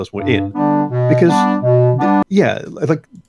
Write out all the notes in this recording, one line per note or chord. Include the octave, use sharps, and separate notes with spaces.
G2
D3 G3 B3 D4
B2
G3 B3 D4
B2
G3 B3 D4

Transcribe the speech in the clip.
us were in because the, yeah like